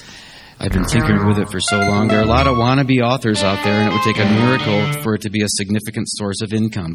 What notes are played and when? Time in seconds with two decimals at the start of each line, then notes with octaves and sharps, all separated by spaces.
0.71 F1
0.92 D#3
1.07 G#2
1.68 F5
1.82 C7
1.97 B2
2.09 E5
2.23 D#2
2.38 C#6
3.36 D4
3.64 G#4
3.92 C5
4.16 A2 G3
4.37 D#4 D#5
4.60 D3